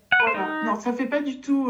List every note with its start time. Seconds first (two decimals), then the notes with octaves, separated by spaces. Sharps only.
0.12 F#5
0.20 B4
0.27 C5
0.34 D#4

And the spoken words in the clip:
Voilà, non ça fait pas du tout.